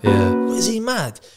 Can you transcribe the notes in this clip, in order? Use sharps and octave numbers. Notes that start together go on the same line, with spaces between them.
A#3 C#4 F#4 B4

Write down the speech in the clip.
yeah. But is he mad?